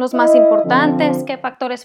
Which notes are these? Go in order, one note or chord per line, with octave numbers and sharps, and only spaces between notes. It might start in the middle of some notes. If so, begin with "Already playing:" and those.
E4 D#5
D3 F3 C4